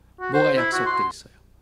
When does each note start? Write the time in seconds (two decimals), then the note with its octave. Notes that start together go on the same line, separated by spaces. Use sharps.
0.20 F#4
0.34 C5
0.57 E4
0.73 F#4
0.86 C6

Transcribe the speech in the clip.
뭐가 약속돼 있어요?